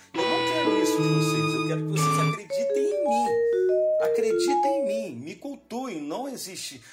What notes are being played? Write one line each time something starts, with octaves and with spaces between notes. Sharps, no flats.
E4 B4 G5
D#4 A4
D#3 D#6
C#4 G#4 A4 D6
C#5
G#4
D5
G#5
A#4
F#4
D#5
A#4
A4
F4
G#5
C#5